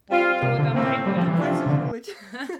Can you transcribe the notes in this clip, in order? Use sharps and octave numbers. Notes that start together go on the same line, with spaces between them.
G3 C4 F4
C3
D3
A2 E3 A3 A#3 C4
G3
F3
E3
C3 F3 A3 D4 F4
C3
D3